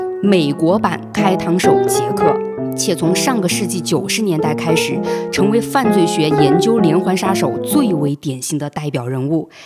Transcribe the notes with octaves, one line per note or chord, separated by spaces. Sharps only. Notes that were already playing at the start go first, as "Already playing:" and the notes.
Already playing: F#4
F3 G#3
A2
E3 G#3
B2 G4
G4
G#4
G3
G#4
A4
C3
E3 G3
A#2
G3
A4
A#2 A#4
A4
A#4
F3 G#3
A#4
C#3 A4
F3 G#3 G#4
D3 G#4
G4
F#4
G4
F3 G#3 F#4
A2 F4
B3
F3 G#3
C4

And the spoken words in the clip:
美国版开膛手杰克，且从上个世纪九十年代开始成为犯罪学研究连环杀手最为典型的代表人物——